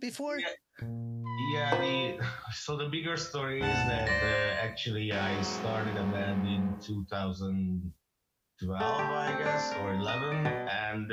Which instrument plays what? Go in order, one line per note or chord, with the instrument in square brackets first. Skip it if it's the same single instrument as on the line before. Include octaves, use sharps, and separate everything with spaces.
[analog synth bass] A#2
[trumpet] B5
[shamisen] F3
[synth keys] D2 G#2 [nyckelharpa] F#5 A5
[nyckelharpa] C5 D5 [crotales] A6 A#6
[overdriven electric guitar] G#2 F#3
[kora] A3
G4
C4
D4
A#4
D#5
D5
B2